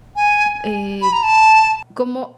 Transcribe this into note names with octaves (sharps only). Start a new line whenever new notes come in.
G#5
B5
A#5
A5